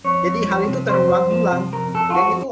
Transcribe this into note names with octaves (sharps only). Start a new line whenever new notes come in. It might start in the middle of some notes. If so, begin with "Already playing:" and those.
F2 C#5
F2
F3
C3
F2 C5
F2
F3
C3
F2 A#4
F2 A4
F4
F3 F#4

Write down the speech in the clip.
Jadi hal itu terulang-ulang dan itu